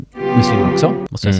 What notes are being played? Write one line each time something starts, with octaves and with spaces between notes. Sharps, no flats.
C#3 F#3 B3 F4 G4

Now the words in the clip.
muslimer också, måste jag Mm.